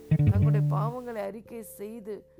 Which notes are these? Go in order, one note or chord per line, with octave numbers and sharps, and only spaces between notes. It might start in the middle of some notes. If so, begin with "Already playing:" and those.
D#3
D3
G#2
G2
D3